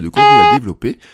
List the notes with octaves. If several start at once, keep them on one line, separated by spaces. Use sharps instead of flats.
G#4